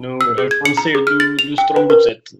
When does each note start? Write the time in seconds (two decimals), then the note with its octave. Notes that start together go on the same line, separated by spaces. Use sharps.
0.21 E6
0.38 G#4
0.51 G#6
0.65 C#7
0.77 A#5
0.95 G#4
1.07 F6
1.20 A6
1.39 F7
1.58 G5
1.76 B4
1.90 A#4